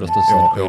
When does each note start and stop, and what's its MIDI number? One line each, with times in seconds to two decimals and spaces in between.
0.09 0.50 81